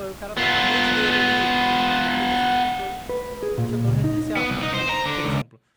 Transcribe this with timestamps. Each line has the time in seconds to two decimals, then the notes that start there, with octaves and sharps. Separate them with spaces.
0.37 B3 F4
3.09 B4
3.43 G#4
3.58 A#2
3.88 C#2
4.04 D#4
4.37 B3
4.50 C2
4.63 D#4
4.74 C5
4.89 A#5
5.06 D3
5.25 C#2